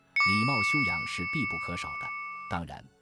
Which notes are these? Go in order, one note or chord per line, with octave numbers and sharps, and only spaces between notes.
D6 C#7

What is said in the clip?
礼貌修养是必不可少的。当然，